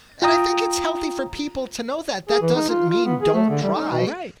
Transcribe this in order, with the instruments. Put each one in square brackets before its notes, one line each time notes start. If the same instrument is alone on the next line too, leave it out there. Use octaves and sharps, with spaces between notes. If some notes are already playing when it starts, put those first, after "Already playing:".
[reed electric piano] F4 G5 A#5 D#6
[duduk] G#4
E3
D#4
F4
F4
B3
G#4
A3
D3
G3
D#4
B2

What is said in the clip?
And I think it's healthy for people to know that. That doesn't mean don't try. Right.